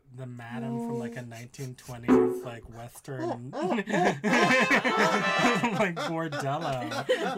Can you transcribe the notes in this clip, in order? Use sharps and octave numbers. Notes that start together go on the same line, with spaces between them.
A#3
B3 C4 F#4 G#4 A4
G#4 C5
G#3 F#4 A4
G#3 F4 G4 D5 E5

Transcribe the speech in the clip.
the madam from like a 1920s like western oh, oh, oh, like bordello.